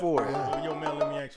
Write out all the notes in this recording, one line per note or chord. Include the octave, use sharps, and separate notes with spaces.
C#3
G4
E4
F#4
D#4
D#5